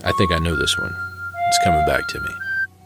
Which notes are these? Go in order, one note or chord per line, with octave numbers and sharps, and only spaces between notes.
C#6
F6
F5
F6
G6